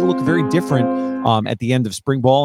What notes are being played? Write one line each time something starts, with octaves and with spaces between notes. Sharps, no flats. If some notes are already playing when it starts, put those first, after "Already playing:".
Already playing: G#3 C4 F4 C5
G#3
C4 F4 C5